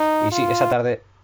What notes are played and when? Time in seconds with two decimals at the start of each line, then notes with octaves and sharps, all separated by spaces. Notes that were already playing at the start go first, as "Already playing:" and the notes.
Already playing: D#4
0.32 F4